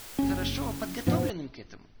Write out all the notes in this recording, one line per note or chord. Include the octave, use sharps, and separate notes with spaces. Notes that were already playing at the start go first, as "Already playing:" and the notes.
F#1 C#4
G2 A#2 F3 B3